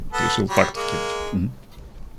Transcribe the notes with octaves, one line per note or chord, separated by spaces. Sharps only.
B3 A4
F#3 G3
G#3 A#3